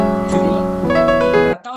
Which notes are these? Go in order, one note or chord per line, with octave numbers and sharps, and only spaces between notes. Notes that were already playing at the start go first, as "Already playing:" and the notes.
Already playing: G#2 F#3 C#4 E5
G#2 F#3 C#4
E2 E3 B3
C#5
E5
C#5
B4
E3 B3 G#4